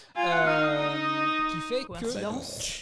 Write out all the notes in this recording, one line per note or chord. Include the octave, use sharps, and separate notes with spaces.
F4 G#5
F#5
D#4 F5
D#5
D#4